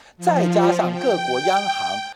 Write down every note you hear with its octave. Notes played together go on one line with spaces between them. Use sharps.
F3
G5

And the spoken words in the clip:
再加上各国央行。